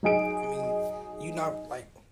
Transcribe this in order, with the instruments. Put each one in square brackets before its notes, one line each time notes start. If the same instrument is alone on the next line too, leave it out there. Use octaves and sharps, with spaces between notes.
[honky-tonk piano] F#3 D#4 G#4 D7